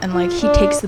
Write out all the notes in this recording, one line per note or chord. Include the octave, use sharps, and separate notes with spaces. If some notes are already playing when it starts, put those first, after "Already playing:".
F4
D4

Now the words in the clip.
and like he takes the